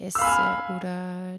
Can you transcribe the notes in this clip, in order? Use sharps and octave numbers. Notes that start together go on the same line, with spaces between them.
F5 G#5 B5 E6 F6